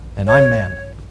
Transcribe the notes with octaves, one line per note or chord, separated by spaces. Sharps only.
C#5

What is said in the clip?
and I'm man.